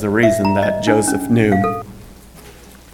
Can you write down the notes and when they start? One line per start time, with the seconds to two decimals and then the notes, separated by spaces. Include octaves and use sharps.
0.23 E5
0.45 A#5
0.63 D#5
0.87 D4
1.08 C#4
1.52 F5
1.64 A4